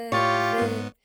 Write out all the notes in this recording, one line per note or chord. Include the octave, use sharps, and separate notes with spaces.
A2 F4 G4 C#5 A6 C#7
G#2 B3